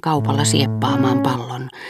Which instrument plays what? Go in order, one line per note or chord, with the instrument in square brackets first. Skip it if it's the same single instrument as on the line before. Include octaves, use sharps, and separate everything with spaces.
[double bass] A2
[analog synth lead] C#4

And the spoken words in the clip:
kaupalla sieppaamaan pallon,